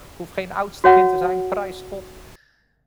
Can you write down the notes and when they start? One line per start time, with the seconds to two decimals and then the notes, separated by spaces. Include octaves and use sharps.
0.84 F#4 C#5 F#5